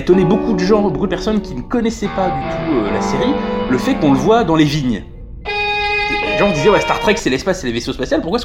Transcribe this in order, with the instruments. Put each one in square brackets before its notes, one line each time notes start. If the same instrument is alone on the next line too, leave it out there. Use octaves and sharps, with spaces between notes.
[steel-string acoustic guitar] F#3 D4 G#5
[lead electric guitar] D#2 [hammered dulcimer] G4
[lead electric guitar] B2 F3 [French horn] E4
[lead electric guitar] G2 [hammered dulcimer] E3 A3 F4 [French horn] G3
[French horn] B4
F3
[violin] G#4
D#5
A#4